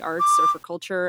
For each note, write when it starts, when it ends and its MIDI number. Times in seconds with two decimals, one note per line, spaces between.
0.19 0.50 86